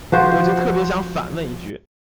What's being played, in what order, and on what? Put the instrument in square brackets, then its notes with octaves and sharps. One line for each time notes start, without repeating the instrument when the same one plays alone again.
[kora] F3 F#4 C5